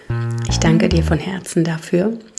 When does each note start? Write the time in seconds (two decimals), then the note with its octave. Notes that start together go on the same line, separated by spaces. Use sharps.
0.10 A#2
0.48 A#1
0.66 A3
0.91 D#2